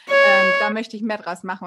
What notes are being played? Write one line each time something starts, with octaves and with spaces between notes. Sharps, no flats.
C#5